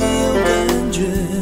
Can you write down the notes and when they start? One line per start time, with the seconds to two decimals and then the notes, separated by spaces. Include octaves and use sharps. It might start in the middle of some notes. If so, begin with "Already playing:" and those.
Already playing: A3
0.34 G3
0.44 F3